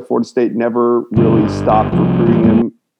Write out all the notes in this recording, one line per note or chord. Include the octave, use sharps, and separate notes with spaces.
G2 B2 D3 G3
G1
G1
C2 F3
A2 E3 G3
F2 A#2 G#3 A#3